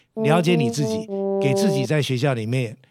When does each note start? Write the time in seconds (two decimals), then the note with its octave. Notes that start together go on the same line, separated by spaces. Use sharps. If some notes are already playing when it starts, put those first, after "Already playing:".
0.17 A3
0.48 A#3
0.78 A3
1.10 G3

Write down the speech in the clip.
了解你自己，给自己在学校里面。